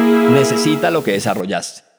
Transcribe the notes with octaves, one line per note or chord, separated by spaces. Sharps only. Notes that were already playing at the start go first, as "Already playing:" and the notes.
Already playing: A#3 E4 G#4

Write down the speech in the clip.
necesita lo que desarrollaste.